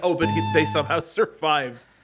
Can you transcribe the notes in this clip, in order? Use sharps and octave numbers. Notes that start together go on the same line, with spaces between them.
G#2 A5